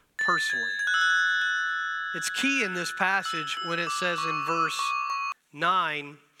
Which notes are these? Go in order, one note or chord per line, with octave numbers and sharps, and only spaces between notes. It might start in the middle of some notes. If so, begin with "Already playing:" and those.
A6
G#6
G#6
F#6
E6
F#6
G#6
F#6
E6
E6
D6
C#6
D6
C#6
C#6